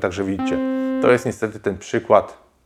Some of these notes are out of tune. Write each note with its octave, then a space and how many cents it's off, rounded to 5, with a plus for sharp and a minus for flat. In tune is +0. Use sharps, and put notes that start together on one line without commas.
C4 +5